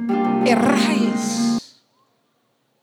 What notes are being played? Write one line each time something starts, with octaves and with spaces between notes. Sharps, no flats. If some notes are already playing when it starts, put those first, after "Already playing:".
Already playing: A#3
G3 D4 F4
C3
G3 D4 F4
D#3
G#3 C4 F4
D#3
G#3 C4 F4
D3
F3 A#3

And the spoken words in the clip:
erráis.